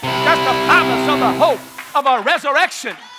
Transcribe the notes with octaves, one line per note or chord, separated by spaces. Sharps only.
C3 E4